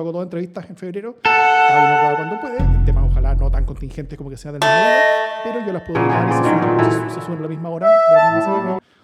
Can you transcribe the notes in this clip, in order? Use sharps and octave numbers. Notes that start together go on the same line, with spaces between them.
A4 F#5
F1 D#3
A3
D#5
A#2 C#3 A#3 B3
C#3 F3 G#4
C4 D5
B2 D#3 F#3
A#2
E3 E4 A4
E5
A5
A2
G3
F#3